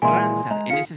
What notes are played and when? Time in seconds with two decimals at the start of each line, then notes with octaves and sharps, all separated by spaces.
0.02 A#2 E3 G#3 G#5 C6
0.50 G#3 A#5
0.70 F4 G#4 F5 C#7